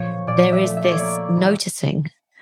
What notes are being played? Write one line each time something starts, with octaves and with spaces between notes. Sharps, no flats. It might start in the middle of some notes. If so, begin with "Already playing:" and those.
Already playing: A#2 F3 C#5
A#2 D5
E5
A3
E5
D5
C#5
A#3 D5
E3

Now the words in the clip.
there is this noticing